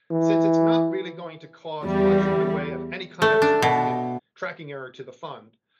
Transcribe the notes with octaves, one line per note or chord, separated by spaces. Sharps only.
E3
E2 G3
A3
D4
B2